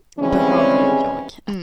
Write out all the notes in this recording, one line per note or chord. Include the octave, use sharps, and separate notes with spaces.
C#3 E3 G3 G#3 C4 C#4